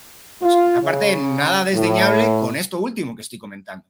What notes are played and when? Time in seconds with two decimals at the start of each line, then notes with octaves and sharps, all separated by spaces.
0.42 F4
0.83 C#3
1.74 A2